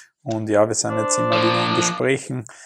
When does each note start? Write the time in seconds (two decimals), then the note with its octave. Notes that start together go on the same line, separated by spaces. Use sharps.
0.90 D4 C5
1.33 F3 A#3